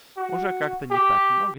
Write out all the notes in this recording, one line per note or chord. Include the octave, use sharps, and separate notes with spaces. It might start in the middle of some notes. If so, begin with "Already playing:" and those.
F#4
G4